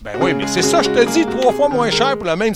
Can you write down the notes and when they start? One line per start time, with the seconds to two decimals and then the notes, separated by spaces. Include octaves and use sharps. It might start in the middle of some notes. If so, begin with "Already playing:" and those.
0.14 F#4
0.21 C#3 G#4
0.42 G#3 G#4
0.58 F#4
0.63 C#3 G#4
0.85 G#3 F#4
1.06 A#3 G#4
1.28 C3 F#4
1.49 C3 G#4
1.71 D#3
1.91 G#3 A#4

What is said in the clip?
Ben oui, mais c'est ça, je te dis, trois fois moins cher pour le même